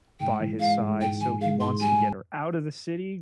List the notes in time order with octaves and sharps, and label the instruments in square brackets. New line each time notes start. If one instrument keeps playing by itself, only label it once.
[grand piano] G#2 [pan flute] G5
[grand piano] E3
[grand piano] G#3 [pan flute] F5
[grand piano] G#2
[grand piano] G#2 [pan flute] G5
[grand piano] E3 [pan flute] G#5
[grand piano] G#3 [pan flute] F5
[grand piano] G#2 [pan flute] C6
[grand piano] G3 [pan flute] G#5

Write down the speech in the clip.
by his side. So he wants to get her out of the city.